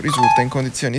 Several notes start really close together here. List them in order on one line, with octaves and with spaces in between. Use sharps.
D6 C#6 A5 G#5